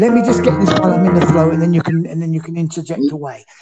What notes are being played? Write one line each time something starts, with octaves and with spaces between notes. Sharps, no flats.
A#3
F2
D#3
D#4
A#3
F2
D#3